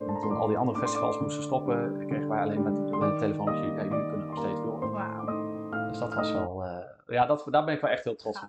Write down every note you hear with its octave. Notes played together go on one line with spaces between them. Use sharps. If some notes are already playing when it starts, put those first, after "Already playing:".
Already playing: A2 A3 D4 A#4 C5 C6
A5
A#5
C6
A2 D5 D6
A3 D4 D6
C6
D5 D6
D3
G3 D4
D3
G3 D4
C6
D#3 D5 D6
G3 A#3 D#5 D#6
D#3 D5 D6
C6
G3 A#3 A#4 A#5
A2 C5 C6
D6
A3 D#4 D#5 D#6
A2 F5 F6
F6
A3 D#4 D#5 D#6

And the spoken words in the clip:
En toen al die andere festivals moesten stoppen, kregen wij alleen met het telefoontje, ja, jullie kunnen nog steeds door. Wauw. Dus dat was wel, uh, ja, dat, daar ben ik wel echt heel trots op